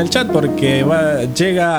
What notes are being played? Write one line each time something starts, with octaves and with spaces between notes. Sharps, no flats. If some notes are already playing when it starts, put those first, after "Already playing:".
Already playing: F#2 D3 F#4
F#2
G#3 F4
F#2 D#4
F#2 D4
F#2 D#4